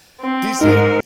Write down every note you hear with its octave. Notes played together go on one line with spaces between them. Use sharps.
C4
G#2 D#4 A#4